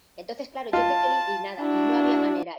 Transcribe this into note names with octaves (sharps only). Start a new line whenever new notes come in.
F4 A5
D4 E4 F#4